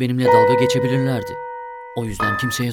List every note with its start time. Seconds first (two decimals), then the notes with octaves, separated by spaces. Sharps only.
0.25 B4 A#5
2.20 D#6 A6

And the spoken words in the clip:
benimle dalga geçebilirlerdi. O yüzden kimseye